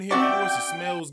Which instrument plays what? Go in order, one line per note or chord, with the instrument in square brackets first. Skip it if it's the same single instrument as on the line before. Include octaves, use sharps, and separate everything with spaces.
[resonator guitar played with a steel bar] C4 C#4 E5 [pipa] F#4 D5 [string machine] G5